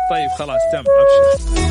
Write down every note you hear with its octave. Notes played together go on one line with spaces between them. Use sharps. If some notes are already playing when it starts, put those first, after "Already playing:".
Already playing: F#5
E5
C#5